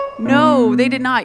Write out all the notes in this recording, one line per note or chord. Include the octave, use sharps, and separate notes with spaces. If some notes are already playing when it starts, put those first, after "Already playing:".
Already playing: C#5
B2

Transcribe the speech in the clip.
No, they did not.